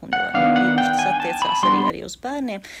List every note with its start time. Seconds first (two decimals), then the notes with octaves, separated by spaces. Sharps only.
0.13 F#5
0.34 D#3 G3 B3 D4 F5
0.56 F#5
0.78 G5
0.99 G#5
1.20 A5
1.42 B5
1.63 G3 B3 D4 C6